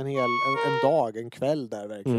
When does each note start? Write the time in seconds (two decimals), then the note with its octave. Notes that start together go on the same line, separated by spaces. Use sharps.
0.17 C#6
0.55 A#4